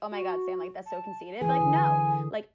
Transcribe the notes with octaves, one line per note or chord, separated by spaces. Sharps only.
F#4
A5
E3 G#4 G#5
D3